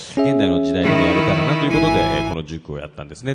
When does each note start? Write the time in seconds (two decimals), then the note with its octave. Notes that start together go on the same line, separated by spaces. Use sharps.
0.17 C#4 G#4 E5
0.83 D#3 E4
1.71 G#1 E3 E4 G#5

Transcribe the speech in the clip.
現代の時代でもやれたらなということで、この塾をやったんですね。